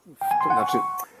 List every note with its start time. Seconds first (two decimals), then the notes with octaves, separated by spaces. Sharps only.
0.21 G5
0.31 G#5
0.41 C6
0.50 F#5
0.60 C#6